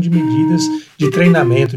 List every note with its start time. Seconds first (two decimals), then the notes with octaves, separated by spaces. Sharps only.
0.13 D#4
1.02 G4
1.12 G4
1.24 G4
1.35 F4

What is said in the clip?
de medidas de treinamento